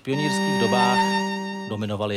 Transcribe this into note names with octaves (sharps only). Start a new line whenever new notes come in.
G3 A#5